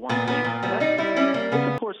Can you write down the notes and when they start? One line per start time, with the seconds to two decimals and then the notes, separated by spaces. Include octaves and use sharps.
0.09 A#2 B3
0.27 A#2 B3
0.45 A#2
0.63 G3 B3
0.80 G3 D#4
0.98 G3 E4
1.16 G3 C#4
1.34 G3 A#3
1.52 C#3 B3